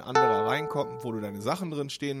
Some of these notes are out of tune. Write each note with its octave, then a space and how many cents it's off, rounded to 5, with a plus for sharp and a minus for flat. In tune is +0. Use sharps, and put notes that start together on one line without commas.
A4 +0 F#5 -5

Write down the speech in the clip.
anderer reinkommt, wo du deine Sachen drin stehen